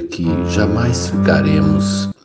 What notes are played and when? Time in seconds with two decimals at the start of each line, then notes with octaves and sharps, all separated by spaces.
0.25 F2
1.10 G2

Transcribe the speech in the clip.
que jamais ficaremos